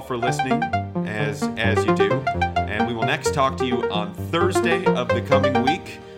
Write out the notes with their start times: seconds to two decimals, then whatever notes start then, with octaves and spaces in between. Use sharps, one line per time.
0.22 F5
0.27 D3 G5
0.39 G5
0.51 A#3 F5
0.62 G5
0.73 G2 F5
0.95 F3
1.19 D3
1.42 A#3
1.64 G2
1.76 G4
1.88 F3 F4
2.00 G4
2.10 C3 C5
2.27 F5
2.34 F2
2.41 G5
2.56 F2 F5
2.79 A#3 G5
3.02 C3 F5
3.26 F2 A#4
3.49 F2
3.60 G4
3.71 A#3 G4
3.83 A#4
3.94 F3
4.18 G2
4.41 G2 G4
4.55 F4
4.63 A#3
4.71 G4
4.86 F3 A#4
5.09 G2 C5
5.32 G2 C5
5.44 D5
5.55 A#3 G5
5.67 G5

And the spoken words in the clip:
for listening, as as you do, and we will next talk to you on Thursday of the coming week